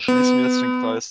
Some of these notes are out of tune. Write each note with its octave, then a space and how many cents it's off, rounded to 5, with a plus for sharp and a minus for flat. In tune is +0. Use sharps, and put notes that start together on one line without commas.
B3 +30